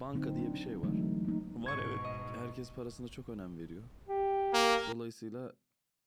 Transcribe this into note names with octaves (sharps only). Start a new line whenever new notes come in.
D3 F#3 C4 D#4
D4
D3 E3 F#3 G#3 A3 D#4
A#3 D#4
G#2 B2 C#6 G#6
D#5
G4
A#3